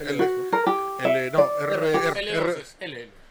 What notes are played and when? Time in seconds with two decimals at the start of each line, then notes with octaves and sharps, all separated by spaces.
0.19 F#4
0.52 A#4
0.66 G4
1.05 E5
1.38 D5
1.94 G4